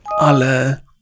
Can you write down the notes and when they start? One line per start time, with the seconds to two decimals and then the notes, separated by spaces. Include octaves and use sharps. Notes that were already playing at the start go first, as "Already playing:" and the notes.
0.06 G#5
0.08 D#6
0.11 D#5